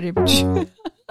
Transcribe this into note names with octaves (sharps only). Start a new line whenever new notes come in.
F#2